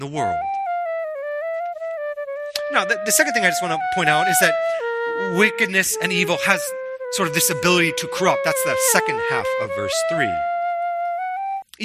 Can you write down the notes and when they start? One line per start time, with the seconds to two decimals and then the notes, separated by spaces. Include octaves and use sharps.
0.16 F5
0.42 G5
0.66 F5
0.86 E5
1.04 D#5
1.15 C#5
1.23 D5
1.42 E5
1.60 F5
1.75 D#5
1.80 E5
1.97 D5
2.16 D5
2.26 C#5
2.37 D5
2.54 D5
2.92 D#5
3.21 F#5
3.29 F5
3.67 F#5
3.74 G5
3.81 F#5
4.04 F#5
4.42 E5
4.80 A#4
5.92 A4
6.12 G#4
6.30 C#5
6.48 D5
6.67 C5
6.99 C5
7.05 B4
8.17 C#5
8.56 C5
8.88 A#4
8.93 A4
9.18 A#4
9.43 C5
9.68 C#5
9.93 E5
10.18 F5
11.18 F#5
11.37 G5